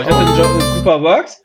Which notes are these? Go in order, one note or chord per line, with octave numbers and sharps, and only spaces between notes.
C2 C3 G#3 B3 G#4
A4
C5
D5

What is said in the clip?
Ich auch? hatte den jo Cooper Works.